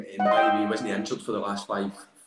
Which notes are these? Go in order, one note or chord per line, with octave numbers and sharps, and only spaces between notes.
F#5
D#5
C6
G5
E6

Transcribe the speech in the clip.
And by the way, wasn't he injured for the last five